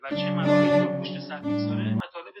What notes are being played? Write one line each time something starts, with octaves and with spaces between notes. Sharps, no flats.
C#3 F#3 D4
D4
A2 G3 D4